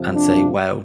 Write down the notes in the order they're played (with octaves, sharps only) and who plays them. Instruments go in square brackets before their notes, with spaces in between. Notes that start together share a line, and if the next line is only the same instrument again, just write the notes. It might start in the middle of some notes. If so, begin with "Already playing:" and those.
Already playing: [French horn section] F2 C3 F3
D4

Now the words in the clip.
and say, "Wow,